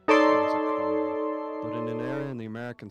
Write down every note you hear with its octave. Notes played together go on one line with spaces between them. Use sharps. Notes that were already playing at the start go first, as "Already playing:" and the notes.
D#4 A4 C#5 D5 C6